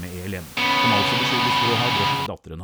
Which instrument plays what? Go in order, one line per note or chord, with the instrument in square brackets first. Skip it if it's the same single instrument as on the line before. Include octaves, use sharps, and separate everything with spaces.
[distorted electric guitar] C#3 B3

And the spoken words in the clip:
med ELN, som altså beskyldes for å ha drept datteren